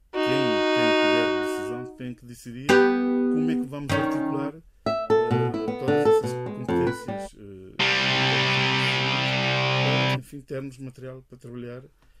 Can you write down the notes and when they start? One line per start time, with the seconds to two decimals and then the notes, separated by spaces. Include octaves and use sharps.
0.15 D#4 F#4
2.69 B3 G4 B4
3.89 D#3 C#4
4.86 E5
5.10 A4
5.31 B2
5.54 E4
5.68 B3
5.88 D3
6.05 A4
6.23 B2
6.46 G#3
6.68 F2
6.87 B4
7.08 G3
7.80 C3 G3